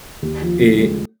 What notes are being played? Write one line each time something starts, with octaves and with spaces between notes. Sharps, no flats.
D#2
F3
C#3
G#3